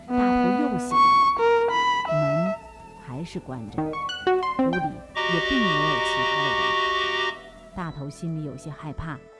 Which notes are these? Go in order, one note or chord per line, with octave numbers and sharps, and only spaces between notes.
B3
C#6
A#4
B5
E5
D#3
C#6
F#6
F#4
C6
C4
G5
F#4 G4 D#5 A#5 C#6 D6